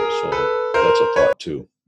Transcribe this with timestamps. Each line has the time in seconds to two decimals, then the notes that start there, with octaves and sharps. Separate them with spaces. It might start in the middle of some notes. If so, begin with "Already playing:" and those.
Already playing: G#4 A#4
0.32 A4 B4
0.74 A#4 C5
1.16 B4 C#5